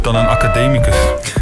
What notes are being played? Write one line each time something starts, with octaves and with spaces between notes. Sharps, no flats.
D#3 E5
D5
D#4 F#4 C5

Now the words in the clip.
dan een academicus.